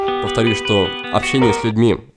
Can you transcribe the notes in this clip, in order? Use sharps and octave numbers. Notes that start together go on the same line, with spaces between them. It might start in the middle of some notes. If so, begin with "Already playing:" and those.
Already playing: G4
B3
B3
B4
B4
B3
B3
F#4
B3 A#4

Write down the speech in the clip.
повторюсь, что общение с людьми